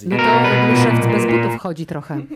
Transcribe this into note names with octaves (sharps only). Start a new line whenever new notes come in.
B2
A#4
B2
B4
B2
A#2
A#2
A#2
A#2